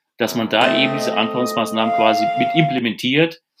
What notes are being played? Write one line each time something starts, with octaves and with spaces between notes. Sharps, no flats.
F#2
A3 C4 D#5
F5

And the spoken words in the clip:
dass man da eben diese Anpassungsmaßnahmen quasi mit implementiert,